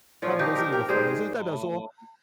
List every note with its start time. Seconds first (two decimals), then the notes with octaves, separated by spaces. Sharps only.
0.22 A#2 F3 G#3 C#4 F4
0.39 D#4 G4
0.56 G4 A#4
0.72 G4 A#4
0.89 G#2 G3 G#4 C5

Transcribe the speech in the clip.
他们都是一个分类，所以代表说，哦